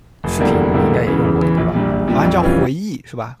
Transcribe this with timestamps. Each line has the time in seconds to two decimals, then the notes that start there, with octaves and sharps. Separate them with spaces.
0.24 F1
0.41 E2 D3 G3 A#3
0.57 F1
0.74 E2 D3 G3 A#3
0.90 E2
1.07 C#3 E3
1.24 E2
1.41 C#3 E3
1.57 A#1
1.74 A#2 G3 D4
1.91 A#1
2.08 A#2 G3 D4
2.25 F2
2.42 E3 G3 C#4 F4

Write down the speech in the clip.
视频，你应该也用过对吧？好像叫回忆是吧？